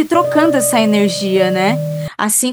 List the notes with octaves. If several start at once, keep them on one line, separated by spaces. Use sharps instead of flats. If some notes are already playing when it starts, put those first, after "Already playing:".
C3 D5
D#5
D5
C3
D#3 C5
G3
D#3 D5
D#3